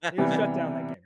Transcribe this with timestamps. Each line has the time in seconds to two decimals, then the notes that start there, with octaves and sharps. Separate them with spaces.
0.18 C3 E3 G3 B3